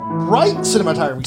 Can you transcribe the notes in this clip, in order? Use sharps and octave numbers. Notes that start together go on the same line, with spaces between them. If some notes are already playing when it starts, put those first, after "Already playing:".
Already playing: A2 E4
E3
A2 F#4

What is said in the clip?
bright cinematography.